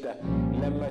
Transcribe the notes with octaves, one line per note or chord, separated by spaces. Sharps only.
C2 A#2 F3 G3 A#3 C#4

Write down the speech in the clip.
ده. لما